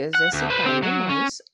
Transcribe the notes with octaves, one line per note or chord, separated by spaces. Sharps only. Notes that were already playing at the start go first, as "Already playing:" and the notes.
F#5
D2
B4 C5
C4 G4
F#3
C#4